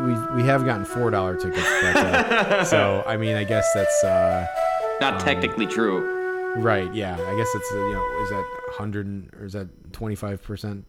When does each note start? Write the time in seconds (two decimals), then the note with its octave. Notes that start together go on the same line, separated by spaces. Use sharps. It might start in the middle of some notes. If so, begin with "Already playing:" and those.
Already playing: E4
0.88 F#4
1.67 F#4
1.87 F#4
2.06 A4
2.26 B4
2.46 C5
3.24 D5
3.50 E5
3.76 D5
4.03 E5
4.30 F#5
4.55 E5
4.81 A4
5.60 F#4
7.17 B4